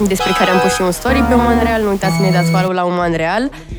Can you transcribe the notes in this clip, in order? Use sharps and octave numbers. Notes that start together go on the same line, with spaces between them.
B4 F#5 G#5 D#6 E6 G6
D2 A#3 B3
E3 C#7